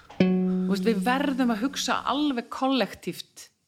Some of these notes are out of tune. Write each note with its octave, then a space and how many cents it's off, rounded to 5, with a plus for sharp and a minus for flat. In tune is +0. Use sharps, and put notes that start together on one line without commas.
F#3 -5